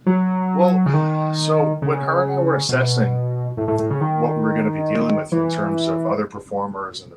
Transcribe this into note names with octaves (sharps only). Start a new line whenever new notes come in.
F#3
C#3
D#3
C#3
B2
A2
A2
A2
C#3
D#3
E3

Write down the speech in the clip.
Well, so when her and I were assessing what we were going to be dealing with in terms of other performers and the